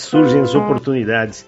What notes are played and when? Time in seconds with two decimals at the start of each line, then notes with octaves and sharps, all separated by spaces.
0.12 B3 F4 B4
0.55 G#3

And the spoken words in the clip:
surgem as oportunidades.